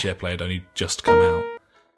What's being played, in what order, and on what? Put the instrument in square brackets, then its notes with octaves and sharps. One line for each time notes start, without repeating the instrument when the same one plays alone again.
[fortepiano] A#4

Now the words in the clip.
SharePlay had only just come out.